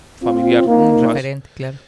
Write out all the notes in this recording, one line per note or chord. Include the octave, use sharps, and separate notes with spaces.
C4 F4
A#3 D#4